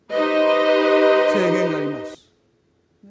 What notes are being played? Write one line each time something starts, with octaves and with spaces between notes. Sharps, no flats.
D#4 G4 B4 C5 D#5